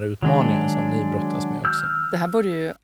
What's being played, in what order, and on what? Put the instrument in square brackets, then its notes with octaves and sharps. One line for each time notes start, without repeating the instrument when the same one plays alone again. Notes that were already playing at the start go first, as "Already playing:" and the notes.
[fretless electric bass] D#3 [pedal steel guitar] F#3 G#3 D4
[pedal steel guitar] E6 F6 G6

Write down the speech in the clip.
utmaningen som ni brottas med också. Det här borde ju